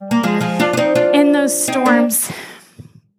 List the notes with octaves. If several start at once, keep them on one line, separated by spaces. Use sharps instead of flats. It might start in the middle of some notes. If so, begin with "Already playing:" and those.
Already playing: G3
A#3
F3 G#3
F3 G#3
D4 F4
D4
C4 D#4
D4 F4
C4 D#4
A#3 D4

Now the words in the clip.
In those storms,